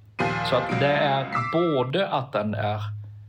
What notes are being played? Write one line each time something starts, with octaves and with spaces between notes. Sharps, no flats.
D#2 A#2 F3 C7 D#7
C#2 F#3 F5 D7
D6 E6 B6 C7